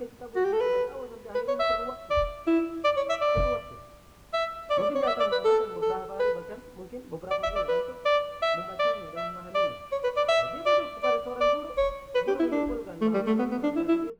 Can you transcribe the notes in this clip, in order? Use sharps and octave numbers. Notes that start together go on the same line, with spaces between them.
F#4
G4
A4
B4
B4
C#5
E5
D5
E4
D5
C#5
E5
D5
E5
D5
C#5
D5
C#5
D5
E5
D5
B4
A4
A4
B4
D5
E5
D5
B4
D5
E5
D5
E5
D5
C#5
B4
D5
E5
D5
D5
D5
C#5
B4
G4
E4
D4
A3
G3
A3
B3
B3
D4
E4
E4